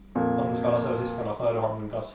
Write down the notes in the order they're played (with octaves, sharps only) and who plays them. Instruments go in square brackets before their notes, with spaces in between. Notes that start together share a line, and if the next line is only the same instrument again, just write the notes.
[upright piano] F2 A#2